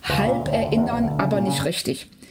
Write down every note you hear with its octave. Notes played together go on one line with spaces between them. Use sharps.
C#2
A#2
D2
F#1
D2
E2
B1
D2
C#3
A#2
C#3